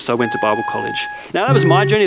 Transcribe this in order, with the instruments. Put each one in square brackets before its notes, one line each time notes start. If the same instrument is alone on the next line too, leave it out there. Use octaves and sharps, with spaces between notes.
[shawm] G#5
[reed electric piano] C#3 [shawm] F#4 [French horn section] G4